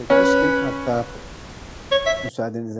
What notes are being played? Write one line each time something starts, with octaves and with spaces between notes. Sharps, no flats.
C#4 B4
C#5
E5